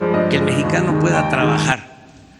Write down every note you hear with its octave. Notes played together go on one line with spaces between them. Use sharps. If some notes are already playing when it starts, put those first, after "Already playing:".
Already playing: G2 F3 G#3 D5
G2 D#5
F3 G#3
D#2
D#3 G#3
D#2 G5
D#3 G#3